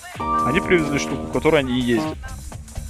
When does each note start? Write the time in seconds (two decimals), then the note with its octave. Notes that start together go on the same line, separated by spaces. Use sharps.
0.20 D#2 A#5 D6
1.97 D#3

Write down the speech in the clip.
Они привезли штуку, которая не ездит.